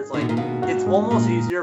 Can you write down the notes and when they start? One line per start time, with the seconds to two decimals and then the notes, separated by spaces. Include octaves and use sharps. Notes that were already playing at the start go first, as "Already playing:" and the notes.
Already playing: G#4
0.13 D3 D#3
0.21 B2
0.29 A#2
0.37 B2 A#3
0.62 G#2 F#4
0.86 G#3
1.11 A#2 G#3